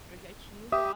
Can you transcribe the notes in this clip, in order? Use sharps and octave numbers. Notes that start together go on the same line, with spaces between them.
G4 E5 D#6